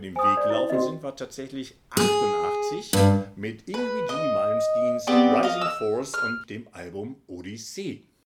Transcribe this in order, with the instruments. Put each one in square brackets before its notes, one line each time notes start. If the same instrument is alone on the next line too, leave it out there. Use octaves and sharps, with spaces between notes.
[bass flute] C5 [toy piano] G#5 D#6
[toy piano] D5
E4
[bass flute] C4 [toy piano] F#4 D#5
[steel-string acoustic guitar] G#4
G2
[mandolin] B4
D#5
B3 C4 G4 D5
D#5 F5
E6
F6